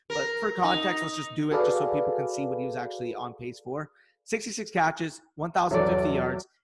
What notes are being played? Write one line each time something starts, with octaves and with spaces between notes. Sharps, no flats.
A#4
D#4
F#4 G#4 A4 B4 D5 F5
E2 F#3 A4 D5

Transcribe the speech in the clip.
But for context, let's just do it just so people can see what he was actually on pace for. 66 catches, 1,050 yards,